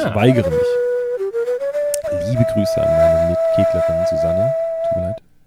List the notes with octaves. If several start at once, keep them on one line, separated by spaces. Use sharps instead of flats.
F#5
E5
D5
C#5
B4
G4
A#4
B4
C#5
D5
E5
D5
E5